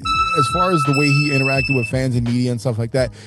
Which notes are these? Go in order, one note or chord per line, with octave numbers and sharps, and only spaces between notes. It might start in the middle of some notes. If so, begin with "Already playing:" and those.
E6
E7